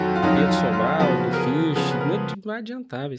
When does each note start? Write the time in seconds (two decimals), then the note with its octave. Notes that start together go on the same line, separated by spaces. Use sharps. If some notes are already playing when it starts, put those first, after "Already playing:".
Already playing: F2 D#3 F#3 F#4
0.16 F4
0.22 F2 D#3 F#3 D#4
0.48 F4
0.73 F4
0.99 C#3 F3 B3 F#4
1.33 A#4
1.37 G#4
1.76 C#3 F3 B3 G#4
1.91 B4
2.01 A#4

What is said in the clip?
Pedro Sobral, do Finch, não, vai adiantar, velho.